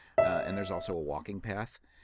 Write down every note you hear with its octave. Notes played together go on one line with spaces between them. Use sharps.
E5